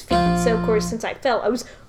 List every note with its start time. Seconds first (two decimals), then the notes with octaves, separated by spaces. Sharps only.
0.11 C#2 F3 F4
0.26 A#1